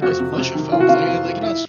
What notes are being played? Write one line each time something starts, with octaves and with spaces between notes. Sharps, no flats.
F2 F#4
C3
C3
D#3
E3 F4
F#4
C3 F4
F2
F2
E4